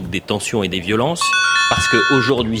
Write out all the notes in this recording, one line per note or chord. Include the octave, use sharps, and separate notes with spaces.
C#6
F#6
F6
A6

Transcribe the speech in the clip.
que des tensions et des violences, parce qu'aujourd'hui,